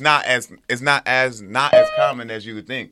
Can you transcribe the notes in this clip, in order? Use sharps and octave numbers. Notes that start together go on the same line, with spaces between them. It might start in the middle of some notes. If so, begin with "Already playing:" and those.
D#5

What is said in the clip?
not as it's not as not as common as you would think.